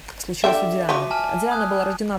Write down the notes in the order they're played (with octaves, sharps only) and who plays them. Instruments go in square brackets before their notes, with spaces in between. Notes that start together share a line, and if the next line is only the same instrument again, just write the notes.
[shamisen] D3 G3 G5 [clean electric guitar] E5 [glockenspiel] D6
[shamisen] F3 F#4 [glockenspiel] D6 B6 D#7
[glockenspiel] G#5 A5 F6
D#6 F#6 G#6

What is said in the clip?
как случилось у Дианы. Диана была рождена